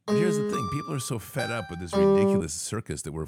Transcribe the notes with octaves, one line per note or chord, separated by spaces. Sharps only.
G#3
D6
G5
G3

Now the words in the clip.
But here's the thing: people are so fed up with this ridiculous circus that we're